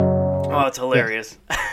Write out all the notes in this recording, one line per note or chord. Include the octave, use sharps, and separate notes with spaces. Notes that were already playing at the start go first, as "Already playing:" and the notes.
Already playing: F#2 C#3 F#3 D#5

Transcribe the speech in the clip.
Oh, it's hilarious.